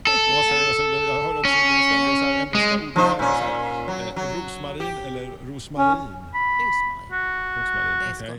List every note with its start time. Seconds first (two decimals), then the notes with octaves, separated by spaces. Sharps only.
0.07 A4
1.45 C#4
2.55 G#3
2.96 F3 D#4 C5
3.19 A#2 C#4
3.88 F#3
4.16 F#3
4.80 G4
5.78 C#4
6.34 B5
7.12 F#4